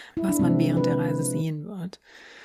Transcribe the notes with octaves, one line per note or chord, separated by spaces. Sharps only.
E4
D4
C3 F3 G#3 C4
B4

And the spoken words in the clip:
was man während der Reise sehen wird.